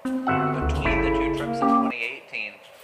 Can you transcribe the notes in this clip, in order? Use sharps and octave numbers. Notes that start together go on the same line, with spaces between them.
C4
G1 F#4 E5 F#5
D2 C#3
G1 A3 E4
A#3
C#4 G4